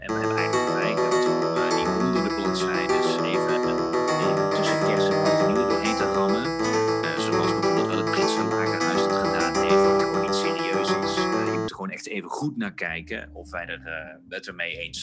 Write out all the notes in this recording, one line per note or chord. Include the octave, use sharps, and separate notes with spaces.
A2
A2
E3
B2 F#4
E2
E2
B2
B2 F#4
E2
E2
B2
E3 A4
F#2
F#2
E3
E3
F#2
F#2
E3
B2 G4
E2
E2
B2
B2
E2
E2
B2
D#3 F#4
G2
G2
D#3
D#3 E4
G2
G2
D#3
E3 D#4
G2
G2
E3
E3 C4
G2
G2
E3
E3
A2 B3
A2 A3
E3
E3
A2
A2 F#3
F#3
E3
E3 G3
A2
A2
E3
G3
E3 A3
A2
A2
E3
E3 B3
G2
G2
E3
E3 C4
G2 C4
G2 G3
E3
E3
G2
G2
E3
E3
G2
G2 F#3
E3
E3 F#3
A2
A2